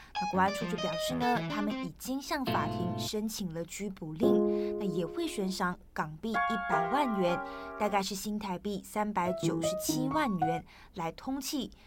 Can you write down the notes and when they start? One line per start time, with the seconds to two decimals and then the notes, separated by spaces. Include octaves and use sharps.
0.16 G#5
0.35 F#2
0.48 D5
0.61 F3
0.78 D#5
0.93 D#5
1.10 E2
1.22 A4
1.35 E3
1.50 D4
1.71 C4
2.47 G#2 B2 A3 F4
4.23 G#3 F4
6.34 F5 G#5 C#6
6.72 G4 A#4 E5 C6
7.28 C#4
9.26 E5
9.43 E3
9.63 D#5
9.89 D#3
10.11 C#6
10.42 F#5